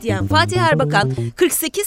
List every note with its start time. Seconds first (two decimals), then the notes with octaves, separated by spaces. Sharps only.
0.09 G#2
0.20 G2
0.31 G2
0.41 G#2
0.55 A#2
0.72 D#3
0.82 D3
0.92 D#3
1.03 C3
1.18 A#2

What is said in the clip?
diyen Fatih Erbakan 48